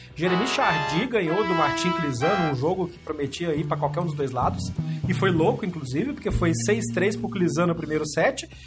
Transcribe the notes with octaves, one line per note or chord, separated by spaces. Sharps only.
G#3 C#4 E4 F#4 G#4 A#4
G3 F4 G#4 D#5 A5
E4
A#3 C4 E5 G5
D3
E1 F#2
D#3 E3 B3
A#2 D3 F#3 A3
G2 C#3 G#3
A#2 A#3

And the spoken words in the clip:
Jeremy Chardy ganhou do Martin Clisano um jogo que prometia ir para qualquer um dos dois lados. E foi louco, inclusive, porque foi 6-3 pro Clisano no primeiro set,